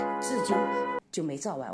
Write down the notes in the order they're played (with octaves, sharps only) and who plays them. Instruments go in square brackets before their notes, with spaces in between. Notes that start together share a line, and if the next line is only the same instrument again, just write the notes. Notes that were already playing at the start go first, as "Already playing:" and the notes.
Already playing: [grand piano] G#3 C#4 F4 G#4 [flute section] B4
[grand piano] G#3 C#4 F4 G#4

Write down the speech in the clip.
至今就没造完。